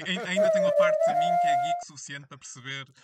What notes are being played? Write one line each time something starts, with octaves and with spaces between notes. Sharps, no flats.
D#5
E5
D#5
D5
D5
D#5
E5
F#5
F5